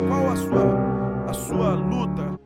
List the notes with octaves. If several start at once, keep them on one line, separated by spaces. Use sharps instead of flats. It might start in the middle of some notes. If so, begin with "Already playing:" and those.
Already playing: F#2 D#3 F#3
C2 B2 G3 B3
D2 D3 F#3